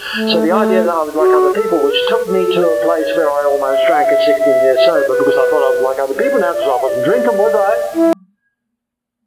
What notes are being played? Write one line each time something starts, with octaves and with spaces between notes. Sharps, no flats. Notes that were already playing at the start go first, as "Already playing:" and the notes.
A3
A3
F#4
A4
B4
A4
D5
C#5
D5
E5
F#5
E5
E5
E5
C#5
B4
B4
C#5
D5
E5
F#5
E5
D5
E4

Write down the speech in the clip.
So the idea that I was like other people, which took me to a place where I almost drank at 16 years sober because I thought I was like other people now because I wasn't drinking, was I?